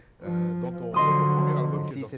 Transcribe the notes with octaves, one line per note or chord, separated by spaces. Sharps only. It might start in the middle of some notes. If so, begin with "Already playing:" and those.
F3
D3 F3 F#3 D#5 C6 D#6